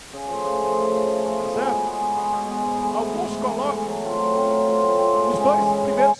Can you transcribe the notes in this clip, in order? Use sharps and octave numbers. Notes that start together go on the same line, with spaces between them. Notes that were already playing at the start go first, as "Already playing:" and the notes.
C#3
F3 A3
C#3
F3 A3
C#3
F3 A3
C#3
F3 A3
B2
G#3 B3
B2
G#3 B3
B2
G#3 B3
B2
G#3 B3
G#2
E3 A3
G#2
E3 A3
G#2
E3 A3
G#2
E3 A3
F#3
A3 C4 F4
F#3
A3 C4 F4
F#3
A3 C4 F4
F#3
A3 C4 F4
G#2
E3 G#3 C#4
G#2
E3 G#3 C#4
G#2
E3 G#3 C#4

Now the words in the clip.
Tá certo? Alguns colocam os dois primeiros